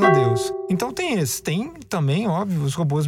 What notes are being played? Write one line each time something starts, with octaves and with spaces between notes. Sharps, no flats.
F#4 G4 E5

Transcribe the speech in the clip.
a Deus. Então tem esse. Tem também, óbvio, os robôs